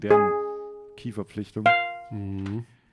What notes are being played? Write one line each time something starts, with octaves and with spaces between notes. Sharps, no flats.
G#4
F5